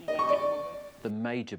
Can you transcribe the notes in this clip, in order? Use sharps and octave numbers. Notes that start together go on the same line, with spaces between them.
D#5
C#6
D5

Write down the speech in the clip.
them warm and keep them moving. The major